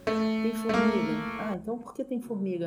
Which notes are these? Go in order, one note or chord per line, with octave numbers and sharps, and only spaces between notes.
A3
A3
A#3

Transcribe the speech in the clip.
Tem formiga. Ah, então por que tem formiga?